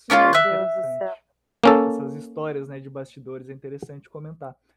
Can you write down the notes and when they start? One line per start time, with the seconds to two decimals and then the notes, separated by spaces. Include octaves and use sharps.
0.10 A#3 C#4 D4 F4
0.33 E5 F#6
1.64 A#3 C#4 A4